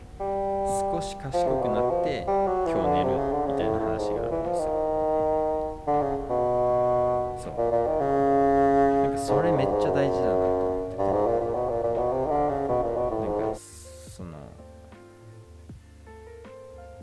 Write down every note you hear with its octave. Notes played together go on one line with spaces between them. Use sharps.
G3
F3
C3
B2
B2
F3
G3
F#3
E3
D3
C3
C#3
D3
C#3
A2
A2
G#2
A#2
E3
F3
D#3
D3
C#3
B2
A#2
A#2
D#3
C#3
G#2
G#2
G2
G#2
F#2
G2
G#2
A#2
A#2
B2
A#2
A#2
B2
C3
D#3
D3
C#3
B2
A#2
B2
A2
G#2
A2